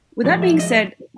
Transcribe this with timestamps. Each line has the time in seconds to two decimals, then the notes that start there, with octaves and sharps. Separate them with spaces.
0.24 A2 F3 G#3 D5
0.42 E5
0.59 D#5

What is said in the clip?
With that being said,